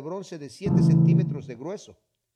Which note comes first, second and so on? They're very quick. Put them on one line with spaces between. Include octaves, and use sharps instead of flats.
F3 C#3 A3 E3